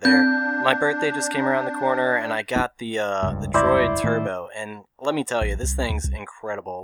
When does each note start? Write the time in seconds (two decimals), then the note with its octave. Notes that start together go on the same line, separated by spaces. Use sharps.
0.05 C4 D4 G6
3.23 F1 C#2 G2
3.54 E4 C5 D5
4.04 A2 D#3 A3
5.41 A#1
5.63 C2
5.90 D2
6.04 C2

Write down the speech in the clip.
there. My birthday just came around the corner, and I got the uh the Droid Turbo, and let me tell you, this thing's incredible.